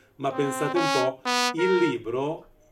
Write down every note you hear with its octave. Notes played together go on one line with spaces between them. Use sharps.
C4
C#4
B3
A#4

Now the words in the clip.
ma pensate un po', il libro,